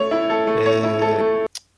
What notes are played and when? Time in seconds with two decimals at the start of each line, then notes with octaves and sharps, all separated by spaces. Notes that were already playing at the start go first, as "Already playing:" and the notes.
Already playing: A3 C#5
0.11 E4
0.30 A4
0.47 A3
0.66 C#5
0.83 E4
1.01 A4
1.19 A3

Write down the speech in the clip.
Ε,